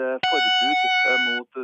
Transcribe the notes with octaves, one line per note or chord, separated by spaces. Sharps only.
F#5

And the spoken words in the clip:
eh, forbud eh, mot